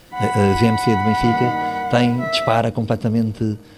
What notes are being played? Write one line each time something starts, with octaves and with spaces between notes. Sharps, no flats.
F#5 B5
E5